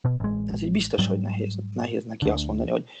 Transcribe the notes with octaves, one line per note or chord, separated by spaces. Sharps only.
B2
A1 G#3
G#2 F#3 G3
D2 D3